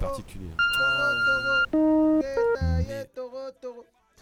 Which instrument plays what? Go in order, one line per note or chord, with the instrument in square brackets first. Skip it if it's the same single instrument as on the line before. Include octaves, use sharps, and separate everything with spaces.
[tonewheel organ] F6
D#4
A#4
E2